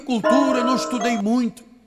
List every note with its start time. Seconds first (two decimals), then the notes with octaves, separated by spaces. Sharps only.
0.24 D#4 D#5 E5 B5 C6
0.52 A#4 C#5
1.00 F5 D6